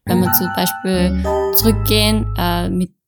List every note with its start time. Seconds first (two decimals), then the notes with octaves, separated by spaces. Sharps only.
0.07 G2 B2 A#3 A#5
0.25 G5 A5 E6 F#6
0.94 D2 F#3 C#4
1.24 G4 D#5 G5 A5 B5
1.59 G#1 G#2 E6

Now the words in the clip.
Wenn wir zum Beispiel zurückgehen äh, mit,